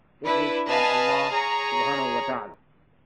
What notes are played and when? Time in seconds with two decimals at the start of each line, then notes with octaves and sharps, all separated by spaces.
0.24 D4 E4 B4
0.68 B4 D#5 F5 G#5 A5
1.33 G#4 C#5 A#5